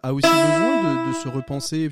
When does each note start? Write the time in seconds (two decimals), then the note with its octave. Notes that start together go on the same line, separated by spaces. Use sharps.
0.24 E4